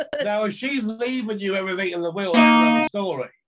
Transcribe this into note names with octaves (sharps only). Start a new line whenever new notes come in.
A#3 D#4